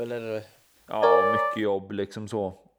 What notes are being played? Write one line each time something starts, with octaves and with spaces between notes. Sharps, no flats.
A#4 C#5 D5 G#5